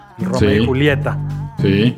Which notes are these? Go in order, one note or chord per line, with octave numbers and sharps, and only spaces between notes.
F#3
F2
G1 D3
C#3 F3 G#3